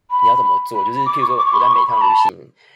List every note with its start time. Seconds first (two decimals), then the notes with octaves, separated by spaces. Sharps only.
0.11 B5
0.74 B5
1.06 D6
1.22 C#6
1.38 D6
1.46 C#6
1.53 B5
1.61 C#6
1.91 B5
2.02 A5